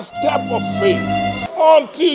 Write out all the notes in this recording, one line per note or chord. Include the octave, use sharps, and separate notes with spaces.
G#1 G2 D#3 F5
F5
E5
F5